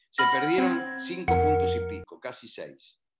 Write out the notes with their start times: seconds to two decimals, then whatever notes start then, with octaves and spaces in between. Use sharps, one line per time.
0.18 F#5 B5 F6 A#6
0.58 C4 G#6
1.28 F2 A#4 F#5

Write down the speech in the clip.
Se perdieron 5 puntos y pico, casi 6.